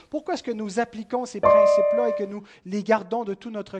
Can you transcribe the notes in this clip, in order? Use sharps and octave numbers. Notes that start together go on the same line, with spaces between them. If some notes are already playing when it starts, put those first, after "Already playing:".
D5 D#5 C6